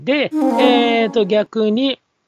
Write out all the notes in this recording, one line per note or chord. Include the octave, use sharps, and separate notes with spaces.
D#4
C4
A#3
C#4